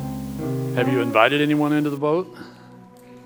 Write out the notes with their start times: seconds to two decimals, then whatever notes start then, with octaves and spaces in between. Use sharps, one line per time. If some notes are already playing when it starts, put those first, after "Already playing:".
Already playing: C#2 C4
0.39 C3 D#3
0.78 C4
0.87 C#4